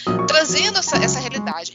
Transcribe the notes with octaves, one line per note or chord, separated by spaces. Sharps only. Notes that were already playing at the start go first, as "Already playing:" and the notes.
A#1 A#2 F#3 D#6
C#6
D#6
F#2 F#3
A#5
C#2 C#3 F#3 C#6
G#3